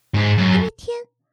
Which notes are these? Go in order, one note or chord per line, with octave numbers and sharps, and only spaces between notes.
G#2
F#2